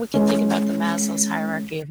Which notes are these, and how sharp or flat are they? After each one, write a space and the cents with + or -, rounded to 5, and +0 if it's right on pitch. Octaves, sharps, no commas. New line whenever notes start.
E3 +0 G#3 +25 C#4 +0